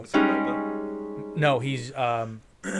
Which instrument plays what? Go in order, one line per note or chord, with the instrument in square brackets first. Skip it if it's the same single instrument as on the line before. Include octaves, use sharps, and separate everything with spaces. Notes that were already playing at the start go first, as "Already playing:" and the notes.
[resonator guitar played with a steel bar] G3 G#3 C#4 D#4 G4 G#4